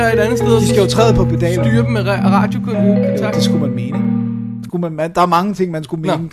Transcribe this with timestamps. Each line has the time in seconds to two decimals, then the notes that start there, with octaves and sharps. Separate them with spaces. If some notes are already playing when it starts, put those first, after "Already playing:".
Already playing: E2 B2 A#3
0.11 A#4
0.40 E2 B2 A#3 G#4
0.69 B4
0.98 E2 B2 A#3 B4
1.57 E2 B2 A#3 C#5
2.16 A#2 G3 A#3
2.74 A#2 G3 A#3 D#5
2.96 B4
3.03 C#5
3.33 A#2 G3 A#3 B4
3.92 A#2 G3 A#3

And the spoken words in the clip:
være et andet sted? De skal jo træde på pedalerne. Styre dem med ra- radiokontakt? Jo, det skulle man mene, ikke? Skulle man, man, der er mange ting, man skulle mene, Nå.